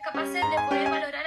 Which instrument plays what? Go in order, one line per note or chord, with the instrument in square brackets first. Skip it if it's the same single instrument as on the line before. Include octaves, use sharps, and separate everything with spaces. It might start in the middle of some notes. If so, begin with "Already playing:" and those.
Already playing: [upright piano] G#5
G3 C#4
G#2 A#5
G#5
G3 C#4 G5
G#5